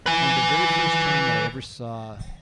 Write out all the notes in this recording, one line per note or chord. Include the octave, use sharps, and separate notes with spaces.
B4 G#5